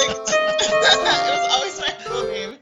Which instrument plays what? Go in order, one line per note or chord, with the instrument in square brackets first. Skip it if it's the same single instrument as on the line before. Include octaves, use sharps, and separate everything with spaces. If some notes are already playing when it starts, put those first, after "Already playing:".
Already playing: [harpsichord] A3 C4
[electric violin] D#5
[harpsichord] A3 [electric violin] D#5
[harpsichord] A#3
A3 C4
D4 F4
[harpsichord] D#4 G4 [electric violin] F5
[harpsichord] A4
G4 A#4
A4 C5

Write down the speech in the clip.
like, just, it was always my full name.